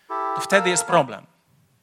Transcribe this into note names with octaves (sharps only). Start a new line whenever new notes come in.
E4 G4 A4
A4 A#4 F5 E6
A#3 B3 E4 C#5